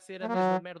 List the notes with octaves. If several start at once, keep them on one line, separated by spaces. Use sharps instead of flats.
A3
A#3
F#3